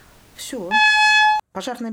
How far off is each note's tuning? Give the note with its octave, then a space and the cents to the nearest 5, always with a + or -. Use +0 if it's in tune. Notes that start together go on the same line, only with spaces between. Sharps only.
G#5 +45